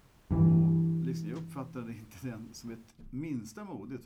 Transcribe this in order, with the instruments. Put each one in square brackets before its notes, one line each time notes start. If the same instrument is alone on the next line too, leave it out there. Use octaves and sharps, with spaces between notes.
[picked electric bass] G2 E3